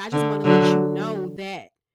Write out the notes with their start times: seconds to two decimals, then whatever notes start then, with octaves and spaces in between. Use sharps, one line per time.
0.12 D3
0.45 D3 F#3